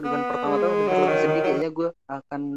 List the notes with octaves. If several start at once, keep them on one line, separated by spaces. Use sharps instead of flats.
B3
G#3
F#3
D#3
D#3
F#3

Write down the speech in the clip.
Dengan pertama-tama dengar lagu sedih kayaknya gue akan